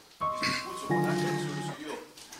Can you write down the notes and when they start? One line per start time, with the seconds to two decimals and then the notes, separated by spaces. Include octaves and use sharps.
0.21 D#5 C6 C#6 E6
0.89 D3 D#3 F#3 F4 G#5 A#6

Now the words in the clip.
questo impulso può nascere solo se io